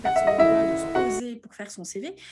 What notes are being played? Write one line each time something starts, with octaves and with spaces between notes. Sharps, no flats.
F#5
E5
D#5
E4 E5
F#4 F#5